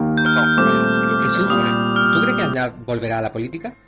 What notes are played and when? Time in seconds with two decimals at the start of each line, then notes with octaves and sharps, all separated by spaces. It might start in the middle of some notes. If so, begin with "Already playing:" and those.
Already playing: D#2 D#3 A#3
0.17 G6
0.26 F6
0.57 C2 A#2 A3 C4 D6
1.50 C2 A#2 G3 D#6
1.96 F6